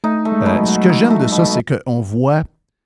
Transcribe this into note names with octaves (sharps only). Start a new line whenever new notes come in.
A3 D#4
A3
G#3
B2
F#3
F#4
D#4
A3
B2